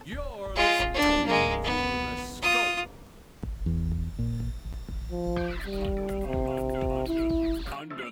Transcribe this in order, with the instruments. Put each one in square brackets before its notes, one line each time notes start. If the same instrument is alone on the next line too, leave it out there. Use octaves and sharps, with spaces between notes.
[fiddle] G#3 F4
D4
G#3 A#3
B3
F4 D#6
[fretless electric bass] E2
A#2
[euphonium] F3
G3
C3
E4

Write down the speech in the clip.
You're listening to the scope. Under, under, under, under